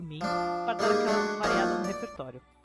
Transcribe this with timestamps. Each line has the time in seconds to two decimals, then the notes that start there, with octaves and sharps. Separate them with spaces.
0.21 F3 D4
0.79 G3 G#3 A#3 D#4 G#4
1.07 G#3 A3 D4 F#4
1.43 F3 F#3 A3 A#3 D#4 F4
1.84 D5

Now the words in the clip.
mim para dar aquela variada no repertório.